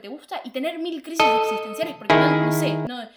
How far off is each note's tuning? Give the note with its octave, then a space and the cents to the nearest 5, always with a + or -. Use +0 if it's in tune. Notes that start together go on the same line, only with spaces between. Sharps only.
A4 +0 D#5 +0
D#3 +0 E4 +0 G#4 +0